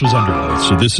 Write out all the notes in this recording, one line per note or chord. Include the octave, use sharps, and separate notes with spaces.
F#2 A5
D6
D#6
C#3 E3 G#3
D6
F#2 C#6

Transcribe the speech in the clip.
was under oath. So this